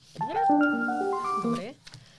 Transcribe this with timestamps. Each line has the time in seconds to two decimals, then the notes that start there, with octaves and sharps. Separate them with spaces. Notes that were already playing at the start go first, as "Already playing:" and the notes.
0.21 A5
0.36 G5
0.50 D4
0.61 F6
0.73 A#3
0.88 F#5
1.01 G4
1.13 C6
1.25 D6
1.44 A#3